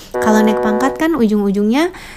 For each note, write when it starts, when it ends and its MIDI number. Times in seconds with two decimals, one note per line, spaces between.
0.14 1.00 47